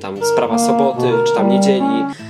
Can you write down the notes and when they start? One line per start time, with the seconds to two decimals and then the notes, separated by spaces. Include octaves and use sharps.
0.21 A#4
0.47 A#3
0.96 B2
1.11 A#4
1.38 G3
1.80 C#4